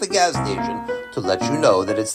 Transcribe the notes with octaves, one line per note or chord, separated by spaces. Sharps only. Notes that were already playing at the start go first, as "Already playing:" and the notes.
G4
C2
A#3
B4
F#4
A#2
D#5
C#5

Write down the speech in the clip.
the gas station to let you know that it's